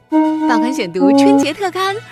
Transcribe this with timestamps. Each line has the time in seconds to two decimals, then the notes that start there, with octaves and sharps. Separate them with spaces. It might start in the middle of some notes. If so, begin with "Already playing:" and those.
0.12 D#4
0.40 D#4
1.00 C#4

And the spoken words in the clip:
报刊选读春节特刊